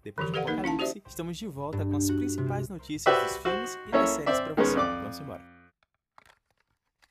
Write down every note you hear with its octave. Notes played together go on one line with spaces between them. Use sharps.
D3 E3 F3 G4
G4 A4 B4 D5 F5 F#5
A#3 D#4 A#4 B4
C#4 E4 F5 A5
F#4 G4 C5 D5 E5
G2
F#4
C3
F#4 G4 B4 C5 D5 E5
F#4 C5
A#3 C#4 E4 A4 C#5
C4 D5 E5
D#3 G#3 B3 C#4
F2 D5 D6